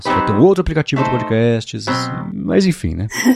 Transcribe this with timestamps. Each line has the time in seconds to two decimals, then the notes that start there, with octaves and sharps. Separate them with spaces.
0.05 F#3 C4 D#4 G4 B4
0.96 A3 D#4 A4 C5
1.87 B2 F#3 C4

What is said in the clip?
Você vai ter um outro aplicativo de podcasts. Mas enfim, né?